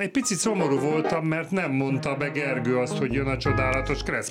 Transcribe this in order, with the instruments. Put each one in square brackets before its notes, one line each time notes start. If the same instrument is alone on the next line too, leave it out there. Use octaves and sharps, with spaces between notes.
[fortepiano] D#6
F#3 E4
G4 G#4 B4 C#5 A#5
F3 G4 A4
A#3 D#4
G4 D#5 F5 F#5 G#5
[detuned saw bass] D#3
[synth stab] G#3
[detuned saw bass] A#1 [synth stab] A#2
[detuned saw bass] G1 [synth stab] G2 A#2 E4 [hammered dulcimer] G#4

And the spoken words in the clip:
Egy picit szomorú voltam, mert nem mondta be Gergő azt, hogy jön a csodálatos Kressz